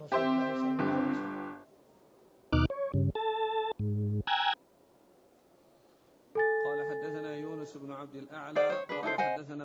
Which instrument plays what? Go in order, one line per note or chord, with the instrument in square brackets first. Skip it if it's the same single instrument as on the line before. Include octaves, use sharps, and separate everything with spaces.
[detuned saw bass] C4 [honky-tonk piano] G4 C5 E5
[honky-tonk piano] G1 D3 G4
[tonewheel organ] D#2 B2 D#4 D6 F6 F#6
C#5
G2 C#3
A4 A5
G#2
G5 G#5 A#5 E6 F#6 G#6
[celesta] A4 G#5 A6
[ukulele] G#4 C5 D5 F#5
C5 C#5
D4 G#4 B4
D#4 E4 A4 C5
C5 D#5 F#5 G#5